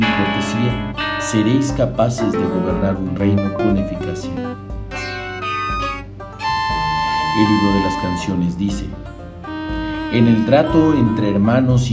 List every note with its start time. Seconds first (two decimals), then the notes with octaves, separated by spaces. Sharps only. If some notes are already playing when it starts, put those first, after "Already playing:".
0.02 G#3 C#4 D4 E4 G#4
0.98 D4 D#4
2.18 A#3 D4 F4 E5
2.34 A3 C4 A4
2.48 F#3
2.68 G#4
3.06 C3
3.20 G2
3.38 D5
3.59 F4
3.78 D#5
4.01 F#4
4.23 C4
4.37 B3
4.91 C4 F#4 F#5
5.42 A3 D#6
5.79 C#4 C#5
6.39 A5 C6
9.44 D#4
10.64 D#4 E4 B5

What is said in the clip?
y cortesía, seréis capaces de gobernar un reino con eficacia. El libro de las canciones dice, en el trato entre hermanos